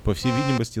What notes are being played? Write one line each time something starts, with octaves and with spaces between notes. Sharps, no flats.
C4